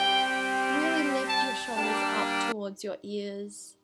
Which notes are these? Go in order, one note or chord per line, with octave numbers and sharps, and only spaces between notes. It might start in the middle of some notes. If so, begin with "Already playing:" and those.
Already playing: G3 C4 G4 G5
A5
G3 A#3 D4 G4 A5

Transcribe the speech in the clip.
Really lift your shoulders up towards your ears